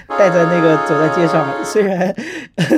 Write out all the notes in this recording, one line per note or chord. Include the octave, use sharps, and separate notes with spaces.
C#4 D#4 F4 G#4 A4 C#5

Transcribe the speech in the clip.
戴在那个走在街上，虽然